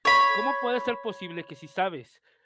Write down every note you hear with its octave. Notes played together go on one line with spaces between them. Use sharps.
C#5 B5